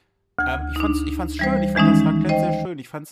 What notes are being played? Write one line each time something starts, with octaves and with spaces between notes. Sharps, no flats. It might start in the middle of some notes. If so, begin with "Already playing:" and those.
D2 G#6
D4 D#4
E3 G3 C5
D#3 E3 G#3 C#4 D#4
C5 D#5 G5